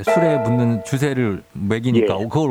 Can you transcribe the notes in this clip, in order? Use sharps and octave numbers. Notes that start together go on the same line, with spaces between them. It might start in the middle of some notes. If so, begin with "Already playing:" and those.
A#4 E5 A5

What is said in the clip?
술에 붙는 주세를 매기니까 예. 그걸